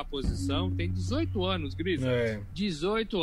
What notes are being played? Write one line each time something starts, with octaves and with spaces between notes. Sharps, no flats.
F#2 C#4